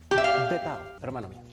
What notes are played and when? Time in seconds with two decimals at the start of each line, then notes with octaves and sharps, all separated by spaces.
0.11 G4
0.18 E5
0.24 F5